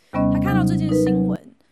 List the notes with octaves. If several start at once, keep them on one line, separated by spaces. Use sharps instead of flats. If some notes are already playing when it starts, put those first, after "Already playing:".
D#2 C3 G3 B3 C#4 D#5
C3 F#3 D#4
D#4 A#4 B4
F#3